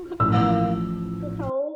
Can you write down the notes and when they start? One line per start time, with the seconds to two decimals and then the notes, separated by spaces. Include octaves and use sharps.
0.20 A1 A2 F3 E6